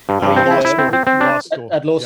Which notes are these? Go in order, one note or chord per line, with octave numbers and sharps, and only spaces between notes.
G2
G2
C4
E4
E4
C4
C4
C4
D4